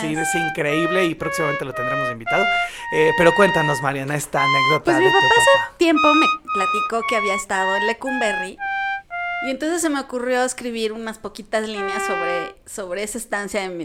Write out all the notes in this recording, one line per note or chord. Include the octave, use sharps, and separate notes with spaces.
G5
D#5
C#5
D#5
F5
A#5
C6
A#5
D#6
D#6
C#6
A#5
G#5
G5
F5
G4